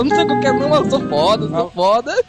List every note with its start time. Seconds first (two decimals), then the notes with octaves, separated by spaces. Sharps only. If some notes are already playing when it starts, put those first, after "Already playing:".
Already playing: B2 G#3 C4
0.10 B1 G#4
0.28 B2 G#4
0.46 F2 G#4
0.60 G4
0.65 D#3
0.73 G4
0.83 G3 F4
1.00 C4 D#4
1.09 F4
1.17 F2 D#4
1.27 D4
1.36 D#3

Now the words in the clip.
Eu não sei o que eu quero, não, eu sou foda, eu sou foda.